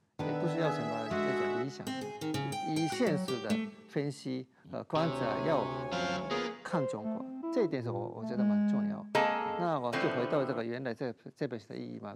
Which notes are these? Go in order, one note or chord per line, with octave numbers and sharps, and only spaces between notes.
D3 D#3 B3 B4 E5
G#4
G#3 F#4
C4
G#4
D#3
C#3
G5
G5
F#4
F#3
G4
A3
D2 C3 G4 C#5 G#5
F#2 F3 F#3 C4 F5
A#3 B3 F4 G#4
C5
A3
C4
E4
A#2
A3
G#3
A#3 C4 G#4 A4 D#5 A#5
D3 E3 F3 A3 B3 C4